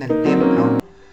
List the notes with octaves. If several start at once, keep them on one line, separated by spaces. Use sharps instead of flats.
A#3 D#4
F#3 C4
A#3 C#4
A#2